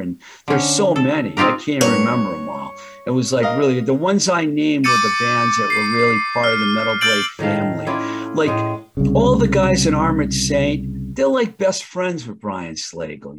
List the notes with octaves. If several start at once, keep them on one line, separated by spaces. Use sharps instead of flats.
D3 C#4
A4
C4 D#4 F4 G4 A#4
G2 A#3 B3 C#5
A#4 D#5 F5
D6 E6 G6 A6 C#7 D#7
C7
F6
E6 G6 A6 D7 F#7
A2 D#3 A3 F5
C#4 E4 F4 D5
A2 G#3
C2 C#3